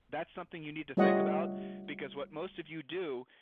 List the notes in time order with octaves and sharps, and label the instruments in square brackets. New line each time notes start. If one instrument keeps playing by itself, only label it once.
[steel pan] G3 A3 F4 C#5 D#5 F#5